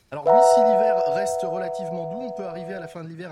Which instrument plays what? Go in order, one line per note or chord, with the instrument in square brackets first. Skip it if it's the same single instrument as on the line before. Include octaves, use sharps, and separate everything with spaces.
[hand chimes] B4 E5 F#5 A#5